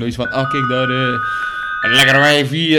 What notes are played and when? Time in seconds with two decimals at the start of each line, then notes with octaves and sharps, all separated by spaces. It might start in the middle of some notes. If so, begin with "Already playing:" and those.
0.25 F#6
0.44 D#6
0.64 D#6
0.84 F#6
1.04 F#6
1.23 G6
1.42 F#6
1.63 G6
1.82 A6
2.03 A#6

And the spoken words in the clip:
nooit van, oh, kijk daar, een lekker wijfie.